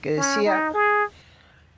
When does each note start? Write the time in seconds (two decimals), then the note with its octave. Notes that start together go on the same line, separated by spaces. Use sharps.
0.17 C#4
0.45 D#4
0.74 G#4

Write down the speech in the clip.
que decía,